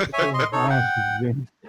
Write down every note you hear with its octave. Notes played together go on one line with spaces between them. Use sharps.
C#5 E5 G#5
D#5 C6
D#4 A4 C#5
F#5 G5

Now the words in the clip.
Tipo, Ai, gente.